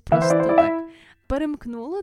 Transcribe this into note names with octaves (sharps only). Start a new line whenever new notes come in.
E3 E5
C5
E4 D5
C5
E4 D5
E5